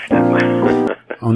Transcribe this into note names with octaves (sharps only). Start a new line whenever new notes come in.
A#2 F3 A#3 C4 D4
B3 D#4 G4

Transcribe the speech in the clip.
finalement. en